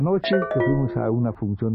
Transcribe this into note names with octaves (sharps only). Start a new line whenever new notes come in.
E5
C5
G#4
D#5
F4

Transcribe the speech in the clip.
noche que fuimos a una función